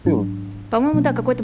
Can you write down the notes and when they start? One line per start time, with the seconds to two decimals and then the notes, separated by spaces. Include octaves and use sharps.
0.05 G#2 F#3 D4
0.93 B2 F#3 A#3 D4